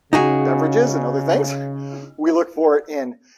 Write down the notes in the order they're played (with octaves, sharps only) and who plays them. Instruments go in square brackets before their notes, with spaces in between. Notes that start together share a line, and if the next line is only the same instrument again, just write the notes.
[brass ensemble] C#3 [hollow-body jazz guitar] D#4 F#4 G#4